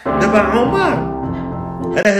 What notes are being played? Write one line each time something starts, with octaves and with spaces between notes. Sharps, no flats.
D2 D3 A3 C4 G4
D2 D3 A3 C4 G4
C2 C3 G3
C2 C3 G3
F1 F2 C3
F1 F2 C3
C3 F3 C4 F4 A4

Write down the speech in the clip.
دابا عمر راه